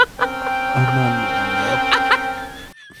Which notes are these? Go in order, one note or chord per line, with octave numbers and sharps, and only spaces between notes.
C4 C#4 A#4 G5